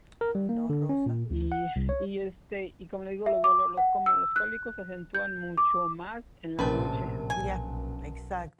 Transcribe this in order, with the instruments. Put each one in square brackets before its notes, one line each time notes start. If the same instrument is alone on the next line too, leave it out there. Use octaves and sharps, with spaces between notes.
[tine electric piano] A#4
G3
A#3
D3
C#4
A#2
D2
F#5
C2
C#5
[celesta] E5
D6
F#5
E6
F#6
G6
D6
[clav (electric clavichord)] A#1 [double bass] A2 C3 [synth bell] C#4 A#4 A5 [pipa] B4
[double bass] B1 [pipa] G#5